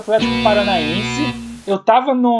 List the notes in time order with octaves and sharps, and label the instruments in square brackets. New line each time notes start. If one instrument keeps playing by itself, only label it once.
[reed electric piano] C2 A#3 [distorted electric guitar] F#4 B4